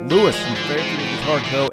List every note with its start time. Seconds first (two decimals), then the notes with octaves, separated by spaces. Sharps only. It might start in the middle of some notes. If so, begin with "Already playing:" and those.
Already playing: F3
0.11 G#2 G#3
0.27 G#1
0.33 G#3
0.45 G#2
0.55 D3
0.61 E3
0.77 C3 G#3
0.95 A2 E3
1.11 G#1
1.23 B2
1.28 E3
1.44 C3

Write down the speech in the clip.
Lewis from Fairfield Guitar Co.